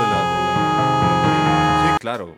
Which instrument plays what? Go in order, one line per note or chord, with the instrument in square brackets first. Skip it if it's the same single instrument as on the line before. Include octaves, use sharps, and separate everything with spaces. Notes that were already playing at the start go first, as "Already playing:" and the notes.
Already playing: [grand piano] C3 [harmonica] G#4
[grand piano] F2
F#3
D#3
C3
F2
D#3
D#2
D#2